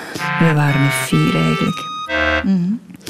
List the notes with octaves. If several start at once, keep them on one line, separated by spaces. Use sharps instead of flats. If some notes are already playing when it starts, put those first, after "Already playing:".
D3 F3
C3 F#5
G4 A4
D#6
D#2 D#4 C5 E5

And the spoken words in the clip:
We waren met vier eigenlijk. Mm